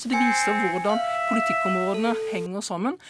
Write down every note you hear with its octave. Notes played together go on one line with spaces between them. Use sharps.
C4 G#5 C#7
E5 F5
A4